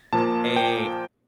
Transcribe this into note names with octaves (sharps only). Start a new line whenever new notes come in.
A#2 F3 A#3 A5
G5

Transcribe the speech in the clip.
eh,